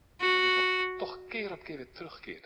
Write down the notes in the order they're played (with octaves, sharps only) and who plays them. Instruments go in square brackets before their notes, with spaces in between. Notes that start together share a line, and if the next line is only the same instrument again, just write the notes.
[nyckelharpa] F#4